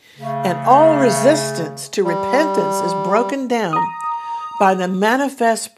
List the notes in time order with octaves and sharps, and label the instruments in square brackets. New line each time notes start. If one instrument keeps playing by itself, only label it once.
[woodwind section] C#3 A3
[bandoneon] G3
[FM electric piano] A#5 D#6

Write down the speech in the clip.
and all resistance to repentance is broken down by the manifest